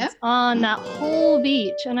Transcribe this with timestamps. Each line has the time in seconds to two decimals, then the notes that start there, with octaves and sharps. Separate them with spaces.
0.77 B4
0.86 C5
0.95 F5
1.04 A4
1.13 D5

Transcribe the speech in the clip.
yep. on that whole beach, and